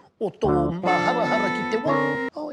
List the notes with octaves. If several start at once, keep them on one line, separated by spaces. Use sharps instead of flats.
D2 D3
F3 D4 A4
B3 A4
D3 C4 C#4 A#4 C#5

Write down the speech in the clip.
o tō maharahara ki te wai? Oh,